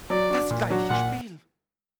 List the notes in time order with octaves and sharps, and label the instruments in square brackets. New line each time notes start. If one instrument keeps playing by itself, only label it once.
[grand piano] F#3 [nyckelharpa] D5
[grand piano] D4 F#4
A#2
F#3 D4 F#4
[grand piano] A#2 [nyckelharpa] F#5